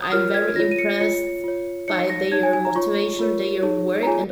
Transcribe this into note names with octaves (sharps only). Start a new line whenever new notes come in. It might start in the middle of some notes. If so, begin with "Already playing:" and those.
D#6
F4 A#4 C#5 F6
G#6
F4 C#5 A#6
D#7
C#7
F4 C#5 C#7
F4 C#5
D#4 C#5 C#7
A#6
D#4 C#5 G#6
G#5
G#5
A#5
F4 C#5 C#6
F4 A#4 C#5
D#4 G#4 C#5
A#5
F4 G#4 C#5 G#5